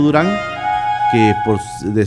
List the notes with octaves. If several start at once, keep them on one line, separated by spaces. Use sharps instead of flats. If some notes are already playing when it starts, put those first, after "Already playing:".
Already playing: F#2 D3 F3
D#5 F5
F#5 G#5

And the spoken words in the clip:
Durán, que por, de